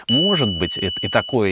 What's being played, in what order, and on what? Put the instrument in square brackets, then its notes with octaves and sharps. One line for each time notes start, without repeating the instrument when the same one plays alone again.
[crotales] F#7